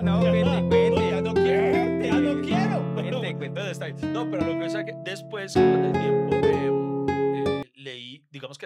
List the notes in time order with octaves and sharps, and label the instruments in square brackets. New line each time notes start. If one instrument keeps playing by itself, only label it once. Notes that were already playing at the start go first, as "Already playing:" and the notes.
Already playing: [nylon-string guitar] F2 C3 F3
C5
B4
A#4
A4
G4
E4
D4
C#3 F3 A3
D#4
E4
C#3 F3 A3 C#4 F#4
G#4
G#4
A4
G#4
G#4
D5